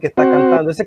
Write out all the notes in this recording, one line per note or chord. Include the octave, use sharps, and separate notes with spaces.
C4 F#4